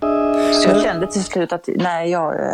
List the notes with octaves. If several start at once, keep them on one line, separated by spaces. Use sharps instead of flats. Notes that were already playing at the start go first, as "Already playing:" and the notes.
D4 G#4 D#5 E5